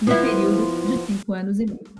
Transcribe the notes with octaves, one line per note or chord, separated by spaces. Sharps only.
F3 B3 E4